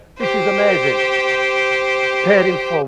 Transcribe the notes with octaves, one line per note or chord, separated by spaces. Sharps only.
G4 C5